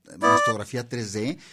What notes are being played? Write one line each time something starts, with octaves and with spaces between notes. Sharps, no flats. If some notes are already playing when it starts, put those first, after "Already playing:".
B3 E4 D5